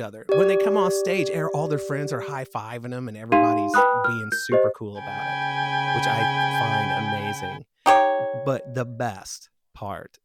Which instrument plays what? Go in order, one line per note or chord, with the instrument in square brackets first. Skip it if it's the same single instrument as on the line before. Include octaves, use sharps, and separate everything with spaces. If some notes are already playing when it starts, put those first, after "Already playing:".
[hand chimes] G4 D5
[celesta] D#4 G4 F5 C6 D#7
B4 G5 B5 D#6 F#6
F6
G6
G4 C5 D#5
[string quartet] C#3 G5 G#5 B5
[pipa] D#4 G4 C#5